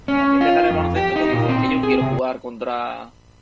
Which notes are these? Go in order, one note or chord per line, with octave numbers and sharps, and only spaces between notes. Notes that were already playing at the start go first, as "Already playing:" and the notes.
C#4
F4
F2
G4
D#4
A#2
C4
G#4
C3